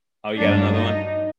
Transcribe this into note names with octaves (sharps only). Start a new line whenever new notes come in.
G2 F#3 A#3 D4
D#4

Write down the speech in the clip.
Oh, you got another one?